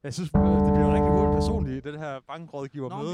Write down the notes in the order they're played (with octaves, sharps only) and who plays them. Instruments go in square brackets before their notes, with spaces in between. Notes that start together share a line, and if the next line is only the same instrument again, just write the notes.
[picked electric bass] F1 D2 G3 [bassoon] D3